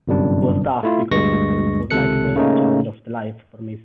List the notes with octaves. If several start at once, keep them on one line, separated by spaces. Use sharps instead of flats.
G1 F#2 C3 G3 D4
A3 E4 F4
D2 G2 G#3 C#6 A#6
C#2 C3 D#3 A4 F#6 C#7
C#3 A3 A#3 C#4 D#4